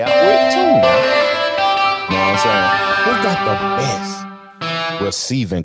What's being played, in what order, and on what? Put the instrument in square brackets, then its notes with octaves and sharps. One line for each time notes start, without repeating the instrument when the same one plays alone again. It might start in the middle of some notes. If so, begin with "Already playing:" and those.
[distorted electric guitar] C4 [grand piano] D5
[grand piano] E5
G5
E5
[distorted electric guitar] D4 [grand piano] C5
[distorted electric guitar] A3
C4
[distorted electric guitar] D4 [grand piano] D5
[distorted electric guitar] E4
[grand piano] D5
[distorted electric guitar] G4 [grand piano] G5
[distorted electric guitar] G4
[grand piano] E6
[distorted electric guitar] A3 [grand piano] C6
[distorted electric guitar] G3
[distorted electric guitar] G3 [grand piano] A5
[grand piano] G6
A6
G6
E6
D6
D6
[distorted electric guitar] E3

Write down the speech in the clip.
out with too now. You know what I'm saying? Who got the best receiving